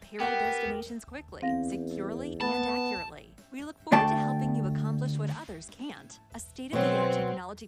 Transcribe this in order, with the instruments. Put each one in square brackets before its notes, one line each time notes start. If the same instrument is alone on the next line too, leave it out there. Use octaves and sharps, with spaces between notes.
[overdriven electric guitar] B3 [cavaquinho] G4 F#5 G5 [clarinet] A#4
[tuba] E2 [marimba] C4 F5 A#6
[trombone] B3 [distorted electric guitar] A5 [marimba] B5 A6
[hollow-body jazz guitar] D2 A3 D5 G5 A5
[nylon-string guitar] B2 F#3 [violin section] C4